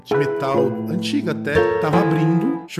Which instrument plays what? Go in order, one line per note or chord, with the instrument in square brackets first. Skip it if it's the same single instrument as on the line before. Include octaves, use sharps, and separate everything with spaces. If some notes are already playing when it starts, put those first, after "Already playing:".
[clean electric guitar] E4 B4 [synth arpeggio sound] G#4
[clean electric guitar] A2 [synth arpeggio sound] F4 B4
[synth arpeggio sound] F4 G6 A6 [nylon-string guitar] A4 A#4 C#5
[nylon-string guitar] F3 E4 [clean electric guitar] B3 G#5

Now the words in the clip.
de metal antiga até tava abrindo. Deixa